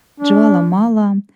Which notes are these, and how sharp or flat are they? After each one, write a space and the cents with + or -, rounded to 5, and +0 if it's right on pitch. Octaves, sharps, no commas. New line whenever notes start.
D4 -30